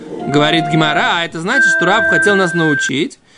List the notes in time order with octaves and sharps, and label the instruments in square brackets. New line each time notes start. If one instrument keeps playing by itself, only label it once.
[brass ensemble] D2 F4 F5
[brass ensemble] E4 [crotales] G6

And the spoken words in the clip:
Говорит Гимара, а это значит, что Раб хотел нас научить,